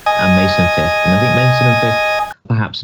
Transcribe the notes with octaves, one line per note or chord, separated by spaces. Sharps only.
D#5 G#5